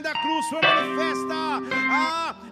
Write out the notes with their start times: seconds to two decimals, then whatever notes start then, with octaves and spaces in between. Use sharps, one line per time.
0.15 A#5
0.63 F#4 C5 D5 E5 D6
0.78 C4 G4
1.71 C4 C5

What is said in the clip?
da cruz for manifesta, ah,